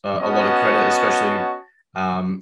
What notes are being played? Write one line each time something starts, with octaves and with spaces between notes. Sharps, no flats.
B3 C#4 F#4 C#5 D#5 A5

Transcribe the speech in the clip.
uh, a lot of credit, especially um,